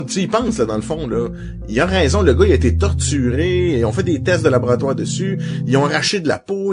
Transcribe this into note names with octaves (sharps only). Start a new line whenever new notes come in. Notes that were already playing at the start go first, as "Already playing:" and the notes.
Already playing: A3 C4
A3
B1
B1
A1
F3
A1
F3
E2
E2
E2
E2
C3
C3
F2
C3
A2
C4
A2
A3
E3
C3
E3
C3
F3